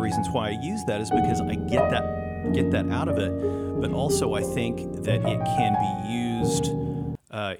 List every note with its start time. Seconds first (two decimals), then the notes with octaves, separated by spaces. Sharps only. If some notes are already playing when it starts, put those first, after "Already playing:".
Already playing: F2 C#3 E3 F#5
0.12 G#5
1.11 F1 D#2 D#3 G#3 B3 F#5
1.72 D5
1.77 D#5
2.43 F#2 D3 F3 A#3
3.09 D5
3.42 G#4
3.75 G1 F2 C3 F3 G#3 G#4
4.09 G4
4.42 C5
5.07 B1 A2 F3 C#5
5.25 D#5
5.40 G5
5.57 F#5
5.74 G#5
6.40 E1 D#2 C#3 F#3 A#3